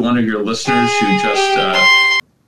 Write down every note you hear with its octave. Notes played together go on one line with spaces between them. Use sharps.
G#4
G4
C6